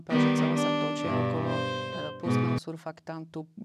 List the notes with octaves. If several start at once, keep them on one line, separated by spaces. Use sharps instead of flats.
D#3 G3 B3
D4
G2 B2
C5
G#2 B2